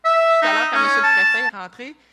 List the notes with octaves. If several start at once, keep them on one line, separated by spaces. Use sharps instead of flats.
E5
D#4
C#4
A5